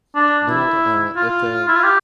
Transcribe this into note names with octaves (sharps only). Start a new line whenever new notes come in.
D4
E4
F4
E4
F4
G4